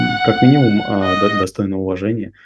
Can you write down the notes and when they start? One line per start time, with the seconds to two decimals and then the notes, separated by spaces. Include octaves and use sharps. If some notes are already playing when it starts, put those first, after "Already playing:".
Already playing: F#5
1.03 D#5